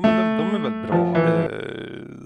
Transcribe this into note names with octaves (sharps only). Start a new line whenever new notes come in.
A3
F3
E3